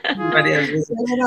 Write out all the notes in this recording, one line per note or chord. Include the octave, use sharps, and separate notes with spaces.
F4 G#4